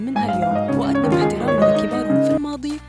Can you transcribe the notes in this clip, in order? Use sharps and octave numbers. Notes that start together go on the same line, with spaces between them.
G#2 G#5
F5
G#2
F5
G#2 D#5
C#3 C#5
C#4
C#5
D#2
F4
G#3 G#4
G#1
C#5
G#3 D#5
D#4
D#4
C#3